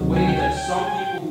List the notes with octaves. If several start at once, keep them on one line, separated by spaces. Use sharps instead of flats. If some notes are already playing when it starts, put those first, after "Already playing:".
Already playing: D2 C3 D#3 F#3
G#5
G5
G#5
G5
G#5
G5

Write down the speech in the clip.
way that some people who